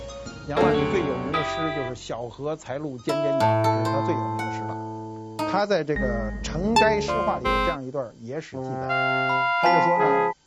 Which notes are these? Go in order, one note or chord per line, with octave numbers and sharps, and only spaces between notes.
D2 A#3 A4
C3 F#3
E4 G4 D#6
E4
A2
A4
C5
F#5
D#4
G#1 G#3 A#6
F#1 D2
G#4 A5
F3 D5 C6
G1 G#3 C4 G#4
C3
F5
B5
F3 C4 F4 G#5 A5 B6
C#2 F3 G#4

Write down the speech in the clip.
杨万里最有名的诗就是“小荷才露尖尖角”，这是他最有名的诗了。他在这个《成斋诗话》里有这样一段野史记载，他就说呢，